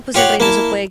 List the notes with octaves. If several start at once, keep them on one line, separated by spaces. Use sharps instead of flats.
F4 G4 C#5 F5 F#5
A#3 E4 A5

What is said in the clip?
pues el rey no se puede